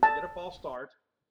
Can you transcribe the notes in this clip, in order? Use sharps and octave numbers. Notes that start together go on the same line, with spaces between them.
A5